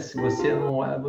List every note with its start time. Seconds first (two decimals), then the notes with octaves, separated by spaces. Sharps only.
0.18 E4 G4
0.39 F4
0.50 A#4 E5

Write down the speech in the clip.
Se você não.